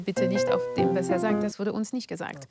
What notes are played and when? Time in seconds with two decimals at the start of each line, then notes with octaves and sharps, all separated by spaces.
0.17 B2 C5
0.35 C5
0.47 B4
0.78 C3 F3 G4
1.09 F4
1.29 G#3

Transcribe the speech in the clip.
bitte nicht auf dem, was er sagt. Das wurde uns nicht gesagt.